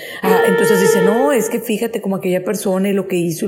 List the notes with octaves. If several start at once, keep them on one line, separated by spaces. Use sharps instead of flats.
A4 A#4